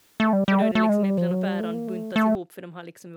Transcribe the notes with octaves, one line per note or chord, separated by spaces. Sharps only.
A3
G3
G3
A3
A3
G#3
G3
F3
F#3
G3
A3
A#3
A3
A3